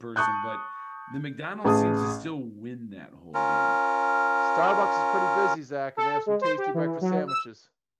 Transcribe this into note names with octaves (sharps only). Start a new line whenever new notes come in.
A5 C#6 D#6 F#6 G6
A1 G#4 A5 D#6
C#4 F4 A#4
A4
G#3
C5
G4
E3
F#3
E6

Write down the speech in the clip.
person, but the McDonald's seems to still win that whole game. Starbucks is pretty busy, Zach, and they have some tasty breakfast sandwiches.